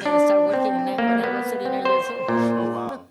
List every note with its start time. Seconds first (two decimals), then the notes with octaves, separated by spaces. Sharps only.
0.06 D4
0.53 C4
0.98 A#3
1.24 B3
1.65 C4
1.85 C5
2.28 A#2